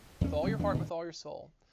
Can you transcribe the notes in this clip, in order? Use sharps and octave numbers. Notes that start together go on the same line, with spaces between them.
E2 C#4
C#3 F#3 C4
E2 E3 B3 D4
A#2 D#3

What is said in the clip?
with all your heart and with all your soul,